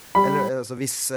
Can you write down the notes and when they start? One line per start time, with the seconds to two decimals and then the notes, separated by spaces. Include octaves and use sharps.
0.15 G3 B5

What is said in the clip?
eller altså, hvis,